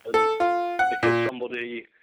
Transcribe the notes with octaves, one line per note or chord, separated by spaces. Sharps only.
A4
F4
F#5
A#2